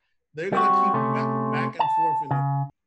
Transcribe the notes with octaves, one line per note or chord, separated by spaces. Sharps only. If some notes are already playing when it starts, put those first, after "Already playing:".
G3 C4 F#4
C3 A3 C#4
A5
C#3